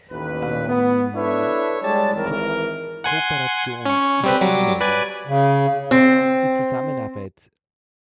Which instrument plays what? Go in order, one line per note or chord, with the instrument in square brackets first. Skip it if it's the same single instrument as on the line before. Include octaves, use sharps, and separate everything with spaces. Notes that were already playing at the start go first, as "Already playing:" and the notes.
[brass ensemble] A1 D#2 B4
B3
D4 E4 A4 B4 C#5 E5
G3 G#3 C#5 D5 A5
G#1 E3 A#4
[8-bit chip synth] F#5 G#5 C6
C#4 C#6
G3 C4 B4
F#3 G3 D6
B4 D5 G#5
[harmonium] C#3
[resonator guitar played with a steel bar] C4